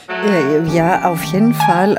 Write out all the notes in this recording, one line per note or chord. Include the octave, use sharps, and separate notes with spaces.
F#3 A3
F3 C#4 G4
D#3 A3
G#5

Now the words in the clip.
Ja, auf jeden Fall.